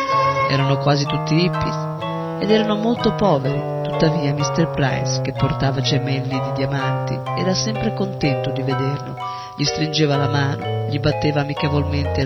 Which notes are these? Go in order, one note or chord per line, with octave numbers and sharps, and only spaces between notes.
C#3 B4 E5 A5
C#3 F5 A#5 D6
D#3 F5 A5 D6
E5 A5 C6 E6 G6
E3 C#5 E5 A5 C#6
C5 D#5 G#5
D#3 F#5 B5 D#6 G6
D3 G4 B4 E5
A#4 C#5 F5 A5 C#6
C#3 C#5 F#5 A#5 D6 F6
C3 C#5 E5 G#5
B2 C#5 F5 A#5 C#6 E6
A#4 D#5 F#5
C#3 E5 G5 B5 D#6
C3 D5 G5 A#5 D6 F6
C3 E5 G5 C6
G4 B4 D5 G5
B2 G4 C5 D#5 G5
F#5 B5 E6 G6
F#5 B5 D6
G4 A#4 D5 F#5
A2 A#4 D5 F#5 B5 E6
A2 A4 D5 F#5
C5 E5 G#5
F2 B4 D5 F#5 A#5 C#6
A#4 D#5 G#5